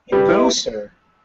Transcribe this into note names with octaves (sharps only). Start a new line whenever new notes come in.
G3 G4 B4
E4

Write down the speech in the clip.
And you, sir,